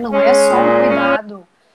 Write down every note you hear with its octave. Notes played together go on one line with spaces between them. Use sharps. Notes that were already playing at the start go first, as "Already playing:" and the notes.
G#3 C#4
A#2
A#2 C#4